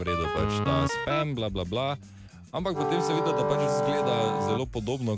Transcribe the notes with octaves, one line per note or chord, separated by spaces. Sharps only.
D5
G#4
G#2
C#3
A#4
E4
D3 G3